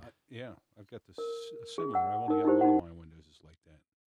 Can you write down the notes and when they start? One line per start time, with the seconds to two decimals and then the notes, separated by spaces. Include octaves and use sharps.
1.18 A#4
1.78 G#4
1.94 F#5 E6
2.28 D#4 A#4
2.45 D#4 E4 G4 C5
2.61 D#4 F#5